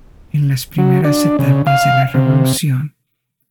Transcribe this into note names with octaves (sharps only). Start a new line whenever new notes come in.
F#3
D4
C#3
F5
C3